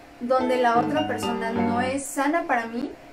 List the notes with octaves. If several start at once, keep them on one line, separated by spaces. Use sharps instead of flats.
E4 A4
G#2 D#3 A3
G#2 F#5 F7
G3 A5 D#6 F7
G2 F#3 F5 C#7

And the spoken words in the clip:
donde la otra persona no es sana para mí,